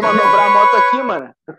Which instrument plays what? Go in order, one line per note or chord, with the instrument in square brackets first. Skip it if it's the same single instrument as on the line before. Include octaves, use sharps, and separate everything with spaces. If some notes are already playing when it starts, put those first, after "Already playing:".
[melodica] B4 C#5 C#6
[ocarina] B5